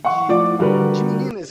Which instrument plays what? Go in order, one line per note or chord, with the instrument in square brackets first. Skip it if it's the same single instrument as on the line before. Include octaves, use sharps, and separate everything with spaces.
[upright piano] F#5 C#6
A2 F3 D5 D6
D3 G3 F#4 A#4 B4